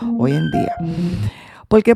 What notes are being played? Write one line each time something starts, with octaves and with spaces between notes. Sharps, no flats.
A#3
G6
F5
E3
F3
G#2